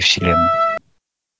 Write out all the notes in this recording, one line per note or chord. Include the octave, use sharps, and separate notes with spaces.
E5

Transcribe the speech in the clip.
Вселенной?